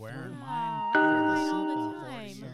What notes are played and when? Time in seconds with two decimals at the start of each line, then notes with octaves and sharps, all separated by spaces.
0.46 A#5
0.95 D#4 G4 F#6